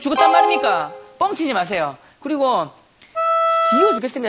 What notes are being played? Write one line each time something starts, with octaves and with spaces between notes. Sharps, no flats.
G#4 C5 G5
E5